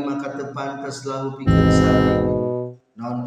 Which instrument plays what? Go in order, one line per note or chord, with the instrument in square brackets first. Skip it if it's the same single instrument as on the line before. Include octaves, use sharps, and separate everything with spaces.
[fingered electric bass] G#1 D#2 E3 [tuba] G#2 [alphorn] B2 [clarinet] C4